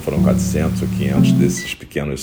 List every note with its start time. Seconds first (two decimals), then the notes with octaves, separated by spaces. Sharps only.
0.17 D#2 A2 E3 F#3
1.16 C3 F3 F#3 A3 C4
1.57 B6